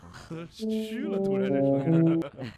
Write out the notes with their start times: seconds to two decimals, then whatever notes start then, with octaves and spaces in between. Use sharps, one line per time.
0.61 A3
1.02 G3
1.48 C#3
1.86 E3